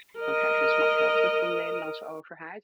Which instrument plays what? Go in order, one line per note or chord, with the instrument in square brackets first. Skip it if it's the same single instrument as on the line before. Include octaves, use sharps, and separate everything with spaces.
[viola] A#4 D#5